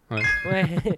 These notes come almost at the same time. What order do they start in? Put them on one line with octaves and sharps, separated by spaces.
D#7 C7 G#6